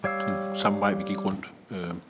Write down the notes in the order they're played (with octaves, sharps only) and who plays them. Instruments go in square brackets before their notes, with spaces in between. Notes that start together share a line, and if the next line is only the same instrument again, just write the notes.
[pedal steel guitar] G3 C#5 F5 E6